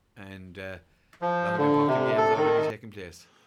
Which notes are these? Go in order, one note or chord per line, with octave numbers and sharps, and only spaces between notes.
F3
D3
C3
A4
D#3